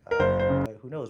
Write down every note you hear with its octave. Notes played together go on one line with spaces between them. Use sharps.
A#4
F#1 C5
C5
C#3